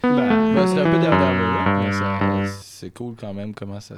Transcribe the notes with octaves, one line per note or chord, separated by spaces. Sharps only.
B3
A3
F#3
E3
F#2
G2
G2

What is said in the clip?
Bah, Ben, c'était un peu dernière minute, mais ça, c'est cool quand même comment ça